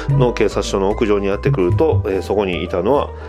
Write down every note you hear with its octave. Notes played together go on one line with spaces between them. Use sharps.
C#3
C#3
G#2
G2